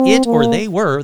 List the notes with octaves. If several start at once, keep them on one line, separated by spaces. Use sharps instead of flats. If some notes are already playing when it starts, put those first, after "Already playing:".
Already playing: C4
A#3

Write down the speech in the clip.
it or they were,